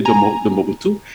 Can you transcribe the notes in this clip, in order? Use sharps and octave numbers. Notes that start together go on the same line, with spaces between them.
G#5 A#5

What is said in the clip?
de, Mobutu.